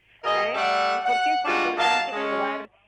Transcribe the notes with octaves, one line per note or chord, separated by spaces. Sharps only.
B2 G#4 A#4 D#5
G3 A3 A4 D5 E5 F#5
F#5
G3 G#3 D4 F4 F#4
F#3 A#3 D#4 F5 A5
G#3 C#4